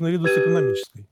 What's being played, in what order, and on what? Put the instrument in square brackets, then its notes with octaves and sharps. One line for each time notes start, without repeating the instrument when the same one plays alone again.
[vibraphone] G4 [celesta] B4 G#6 D#7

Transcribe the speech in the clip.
наряду с экономической.